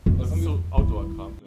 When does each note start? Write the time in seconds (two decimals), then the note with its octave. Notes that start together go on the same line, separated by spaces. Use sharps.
0.06 F2
0.77 E4